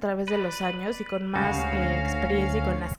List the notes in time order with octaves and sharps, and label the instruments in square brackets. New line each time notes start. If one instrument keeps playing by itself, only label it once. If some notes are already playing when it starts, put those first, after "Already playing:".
[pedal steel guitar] B4 D5
[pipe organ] D2 C#4 F5 [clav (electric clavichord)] C#3 G#3 G4 [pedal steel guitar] F#4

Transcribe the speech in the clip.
través de los años y con más eh, experiencia y con las